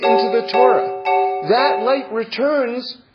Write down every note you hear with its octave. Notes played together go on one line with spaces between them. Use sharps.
G4 C#5 F#5 A5
G4 C#5 F#5 A5
G4 C#5 F#5 A5
G4 C#5 F#5 A5